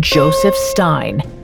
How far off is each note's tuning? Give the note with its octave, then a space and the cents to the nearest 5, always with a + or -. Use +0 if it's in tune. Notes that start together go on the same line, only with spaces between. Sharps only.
C5 +45